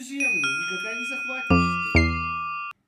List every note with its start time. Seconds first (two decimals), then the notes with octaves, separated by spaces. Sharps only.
0.20 D#7
0.44 F6
1.50 F2 D6
1.95 E2 C7